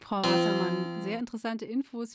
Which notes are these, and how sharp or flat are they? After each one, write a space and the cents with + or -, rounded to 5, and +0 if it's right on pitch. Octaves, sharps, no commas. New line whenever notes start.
F3 -35 C4 -30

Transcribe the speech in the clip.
Frau Wassermann, sehr interessante Infos.